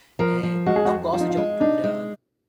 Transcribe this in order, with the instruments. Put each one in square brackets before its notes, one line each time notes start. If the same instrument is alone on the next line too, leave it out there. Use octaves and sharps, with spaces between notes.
[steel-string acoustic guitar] F3 [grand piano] A#4
[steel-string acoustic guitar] F3
[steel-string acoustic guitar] G#3 [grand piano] F#4
[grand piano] G#4
F#4
[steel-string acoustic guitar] F2
[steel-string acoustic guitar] F3 [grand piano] F4
[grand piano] D#4
F4
[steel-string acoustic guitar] G#3
[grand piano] D4 [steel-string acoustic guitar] D#4
[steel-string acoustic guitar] G#3